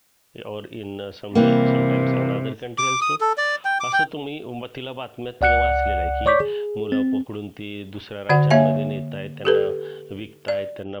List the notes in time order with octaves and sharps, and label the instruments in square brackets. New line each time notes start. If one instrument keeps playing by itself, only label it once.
[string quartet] C3 [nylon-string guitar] E3 G3 A#3
[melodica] D6
D#6
A4
D5
G5
D6
G5
[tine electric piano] C#2 D5 F#5 F#6 C#7
C#5 D5 C#6 D6 G6 B6
G#4
C4
[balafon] D3 F#4 D5 F#5
A#3 C#5 E5 F5 G#5
G4 A4 B4
D5